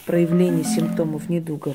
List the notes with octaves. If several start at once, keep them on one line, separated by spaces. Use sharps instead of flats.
F3
F3
C4
A3
F3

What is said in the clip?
проявлений симптомов недуга